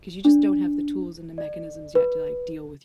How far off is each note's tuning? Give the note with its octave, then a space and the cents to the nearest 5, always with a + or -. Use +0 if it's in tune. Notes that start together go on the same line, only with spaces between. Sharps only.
D4 -10
D5 +40
B4 -5